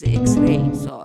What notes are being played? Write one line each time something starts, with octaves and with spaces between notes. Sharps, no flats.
A#2
B3
G#3
D4
C#3